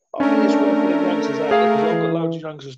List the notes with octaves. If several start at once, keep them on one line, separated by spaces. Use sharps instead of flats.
A3 C#4 D4 A#4
G#4 F5
E3